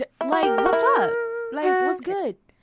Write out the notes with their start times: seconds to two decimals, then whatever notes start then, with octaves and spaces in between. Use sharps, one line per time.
0.21 E4
0.32 F#4
0.43 G4 A#4
0.58 G4
0.66 F#4
0.73 E4
1.63 F#4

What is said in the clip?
D- like, what's up? Like, what's good?